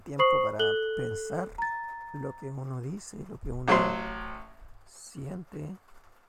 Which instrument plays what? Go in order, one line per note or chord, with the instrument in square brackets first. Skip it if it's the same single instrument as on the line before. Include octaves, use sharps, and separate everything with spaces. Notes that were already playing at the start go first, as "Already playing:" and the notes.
[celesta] C5 B5 C#6 D#6 C7 F#7
A4 F#6 F#7 G7
A#5 A6
[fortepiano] A1 F#3 C5 C6